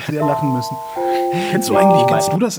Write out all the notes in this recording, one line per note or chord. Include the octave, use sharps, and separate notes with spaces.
A#4 E5 A5 C6
F4 C5 G5
G4 D5 G5 A#5 D6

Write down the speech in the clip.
sehr lachen müssen. Kennst du eigentlich, kennst du das?